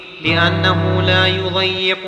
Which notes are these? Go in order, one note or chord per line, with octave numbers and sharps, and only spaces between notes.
G2 E3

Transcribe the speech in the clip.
لأنه لا يضيق